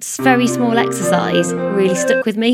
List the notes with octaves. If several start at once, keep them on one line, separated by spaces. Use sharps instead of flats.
C3 G4
D4 F4
A#4
A#3 G4
F3 D5
A#4
F2 C5
A#4
C4 C5
C4 C5
D5
C5